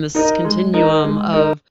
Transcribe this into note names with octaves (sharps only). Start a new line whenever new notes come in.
D#4 A#4 D#5
G#3
D#4 A#4 D#5
G#3
D#4 A#4 D#5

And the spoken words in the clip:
this continuum of